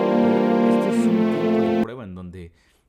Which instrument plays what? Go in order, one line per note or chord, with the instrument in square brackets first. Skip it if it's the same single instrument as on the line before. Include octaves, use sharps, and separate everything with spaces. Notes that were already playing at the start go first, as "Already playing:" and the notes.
Already playing: [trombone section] E3 G3 D4 F4 C5 [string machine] A#3
[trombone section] A#2 F3 C4 F4 [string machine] A3